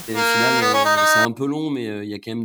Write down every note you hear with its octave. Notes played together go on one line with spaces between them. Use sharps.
A#3
B3
C#4
D#4
D#4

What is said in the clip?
Et au final, euh, c'est un peu long, mais euh, il y a quand même